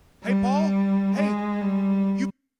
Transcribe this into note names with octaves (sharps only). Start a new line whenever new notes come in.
G3
G#3
G3